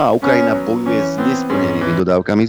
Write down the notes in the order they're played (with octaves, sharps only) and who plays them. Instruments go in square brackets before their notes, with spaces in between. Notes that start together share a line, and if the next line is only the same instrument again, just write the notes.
[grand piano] B3 [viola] C#4
[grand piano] F#3
[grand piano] E3 [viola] C#4
[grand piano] B3 [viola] C4
[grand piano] G#2 [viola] C#4
[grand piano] E3